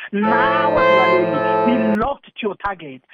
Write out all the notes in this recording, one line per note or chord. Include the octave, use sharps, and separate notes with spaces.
A2 F3 A4
C5
A4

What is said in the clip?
Nawe mlaleli be locked to your target.